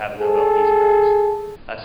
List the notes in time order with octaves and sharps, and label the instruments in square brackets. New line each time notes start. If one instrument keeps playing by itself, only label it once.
[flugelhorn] G#4 [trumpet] A4